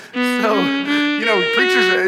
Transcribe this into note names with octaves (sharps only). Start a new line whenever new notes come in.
B3
C#4
D4
A#4
F#4